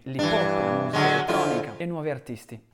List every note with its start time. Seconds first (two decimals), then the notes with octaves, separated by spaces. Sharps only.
0.19 G2 E3 D4
0.93 D3 F#3 G#3
1.28 F2 D3 E4 F4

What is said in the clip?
l'hip hop, la musica elettronica e nuovi artisti.